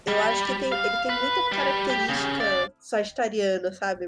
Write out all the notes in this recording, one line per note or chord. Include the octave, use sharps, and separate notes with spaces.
G3
F5
B4
G3
G4
C#3
D5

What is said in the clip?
Eu acho que tem, ele tem muita característica sagitariana, sabe?